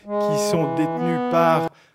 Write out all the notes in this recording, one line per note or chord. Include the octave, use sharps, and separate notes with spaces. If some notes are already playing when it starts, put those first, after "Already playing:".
G#3
E3
B3
E3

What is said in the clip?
qui sont détenues par